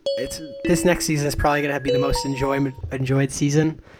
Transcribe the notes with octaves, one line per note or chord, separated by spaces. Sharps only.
C#5
E4
G#6
B4
A#5